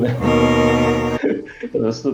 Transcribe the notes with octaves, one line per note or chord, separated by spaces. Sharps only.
D#2 B2 A#4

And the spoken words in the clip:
né? Eu